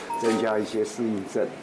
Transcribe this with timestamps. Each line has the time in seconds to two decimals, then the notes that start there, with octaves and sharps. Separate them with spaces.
0.10 A#5
0.24 C#4 E4 A4 C#5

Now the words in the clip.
增加一些适应症，